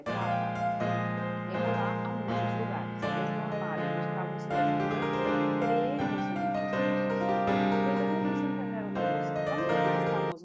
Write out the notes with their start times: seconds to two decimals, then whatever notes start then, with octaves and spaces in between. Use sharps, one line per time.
0.06 A#2 F3 G#3 D5
0.21 F5
0.31 G5
0.55 F5
0.80 A#2 F3 G#3 D#5
1.17 C5
1.54 A#2 F3 G#3 C5
1.65 A#4
1.74 C5
2.28 A#2 F3 G#3
3.02 D3 F3 G#3 D4 D5
3.52 D#5
3.77 D3 F3 G#3 D4
4.50 D3 F3 G#3 D4 F5
4.80 G4
4.91 G#4
5.02 A#4
5.13 C5
5.24 D3 F3 G#3 D4 D5
5.62 F5
5.99 C3 G3 D4 G5
6.18 G5
6.36 F5
6.54 D#5
6.73 C3 G3 D4 C5
6.91 C5
7.10 A#4
7.21 F4
7.29 G4
7.47 C3 G3 D4 G#4
7.72 A#4
7.96 A#4
8.21 C3 G3 D4
8.95 D3 F3 A#3 D#4 C5
9.36 D#5
9.47 D5
9.58 C5
9.69 D3 F3 A#3 D#4 A#4
9.85 G4
9.95 G#4
10.07 A#4